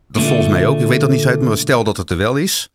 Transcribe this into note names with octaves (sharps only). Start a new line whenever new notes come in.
A#2 D3 A3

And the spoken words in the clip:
Dat volgens mij ook. Ik weet dat niet zo uit, maar stel dat het er wel is.